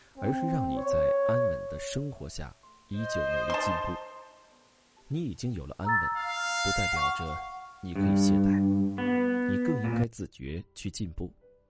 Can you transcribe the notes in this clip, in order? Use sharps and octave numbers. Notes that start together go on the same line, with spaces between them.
C4
C#5
C5 D#5
A5 C6
A#5 E6 A6
F5
F#5 C#6
G2
B3
A#2